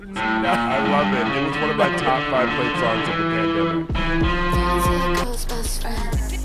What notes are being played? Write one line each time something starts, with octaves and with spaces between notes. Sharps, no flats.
A2
A#2
A2
G2
G2
A2
C#3
D3
F3
D3
D3
A#2
D3
D3
F3
E3
D3
E3
E3
F3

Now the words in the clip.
No. I love it. It was one of my top five played songs of the pandemic. Turn into a girl's best friend.